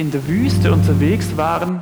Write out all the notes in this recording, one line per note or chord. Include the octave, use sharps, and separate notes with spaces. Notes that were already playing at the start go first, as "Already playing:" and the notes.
A#1 G2 F3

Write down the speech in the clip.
in der Wüste unterwegs waren.